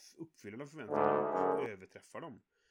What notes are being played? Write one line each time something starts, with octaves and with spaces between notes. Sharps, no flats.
D2 G#2 D3
F#2 D3 G#4